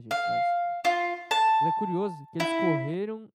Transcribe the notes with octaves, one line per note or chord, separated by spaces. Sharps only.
F5
F4
A5
E4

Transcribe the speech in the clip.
gente? Mas. Mas é curioso que eles correram